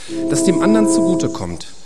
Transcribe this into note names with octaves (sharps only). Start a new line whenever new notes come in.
F2 G#2 C3 E4